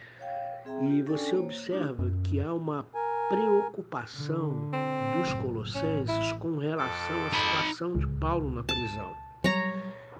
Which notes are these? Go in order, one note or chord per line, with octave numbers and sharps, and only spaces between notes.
C#5 F5 G5
C4 G#4 E5 G5 A#5
F4 G4
C#4 D4 A4 D5 G5 G#5
A#3 C5 C#5
A3 D4 D#4 F4 G4
F#2
A#4 G#5
D3
C4
F#1 A2
A1 C#4
E4
F2 A4 D6
D#4 B5
D1 C#2 G#3
A5
F#3 G3 C#5 A#5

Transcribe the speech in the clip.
E você observa que há uma preocupação dos colossenses com relação à situação de Paulo na prisão.